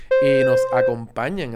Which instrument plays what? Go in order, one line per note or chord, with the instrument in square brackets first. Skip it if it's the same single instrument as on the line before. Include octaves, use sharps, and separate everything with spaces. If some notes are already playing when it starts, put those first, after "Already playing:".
[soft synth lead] C5